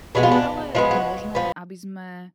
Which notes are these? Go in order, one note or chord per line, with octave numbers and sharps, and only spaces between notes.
B2 G#3 B3 D4
F4
D4
F3 G#3 B3 F4
F#4
F3 B3